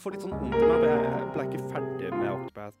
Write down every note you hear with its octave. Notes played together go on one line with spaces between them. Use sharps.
G3
C#2
A#3 A#4
G#4
C3 A#4
C3
G3
C3
C3
C3 G#4
C3
F4
C3 G4